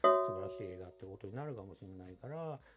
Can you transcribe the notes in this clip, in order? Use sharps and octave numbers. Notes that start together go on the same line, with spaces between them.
F#4 C#5 E5 D#6